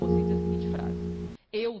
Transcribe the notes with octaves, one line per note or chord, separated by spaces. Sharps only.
E2 F3 A#3 F4 G#4